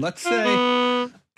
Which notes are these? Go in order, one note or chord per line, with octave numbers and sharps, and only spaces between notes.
F4
B3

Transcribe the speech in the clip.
Let's say